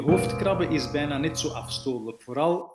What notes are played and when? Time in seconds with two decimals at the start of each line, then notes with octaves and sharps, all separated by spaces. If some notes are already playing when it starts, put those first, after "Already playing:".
0.07 E1 A1 A#4 B4 F5 D7